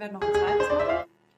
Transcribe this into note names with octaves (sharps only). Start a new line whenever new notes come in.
G#4
G#4
G#4
C5
D5
E5
F5